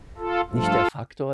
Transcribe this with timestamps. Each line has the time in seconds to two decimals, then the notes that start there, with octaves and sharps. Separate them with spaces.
0.18 F4 A4
0.51 G2 F3 A3 F4 A4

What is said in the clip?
nicht der Faktor.